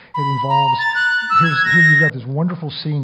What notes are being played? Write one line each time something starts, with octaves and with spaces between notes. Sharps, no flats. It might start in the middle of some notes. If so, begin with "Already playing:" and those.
B5
A#5
A6
F#6
E6
G#6
A#6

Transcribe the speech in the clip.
it involves. Here's here you've got this wonderful scene.